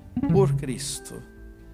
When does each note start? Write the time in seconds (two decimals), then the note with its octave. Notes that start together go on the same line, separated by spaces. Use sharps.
0.17 B3
0.23 C#4
0.29 E3
0.35 C#3